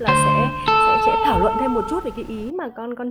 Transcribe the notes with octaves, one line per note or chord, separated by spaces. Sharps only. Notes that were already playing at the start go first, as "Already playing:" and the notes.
D2 C5
A4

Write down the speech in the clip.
là sẽ sẽ sẽ thảo luận thêm một chút về cái ý mà con con